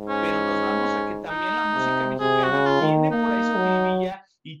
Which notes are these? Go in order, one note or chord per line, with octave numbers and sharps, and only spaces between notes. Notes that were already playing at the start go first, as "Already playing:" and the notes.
Already playing: G#2
C#4
D#4
C3
C3 G#4
F#4
C#3
F4
D#3
A#3 D#4
F#3